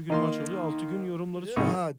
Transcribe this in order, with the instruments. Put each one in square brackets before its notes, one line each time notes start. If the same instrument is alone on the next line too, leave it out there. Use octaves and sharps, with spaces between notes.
[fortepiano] D#3 A#3 C6 [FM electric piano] D#4
[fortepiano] B1 D#3 G#3 [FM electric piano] G#2 C3 C#6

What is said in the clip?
gün maç oluyor, altı gün yorumları E, sürüyor. Ha